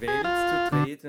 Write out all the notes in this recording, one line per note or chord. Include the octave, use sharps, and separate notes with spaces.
G#4
F4
D3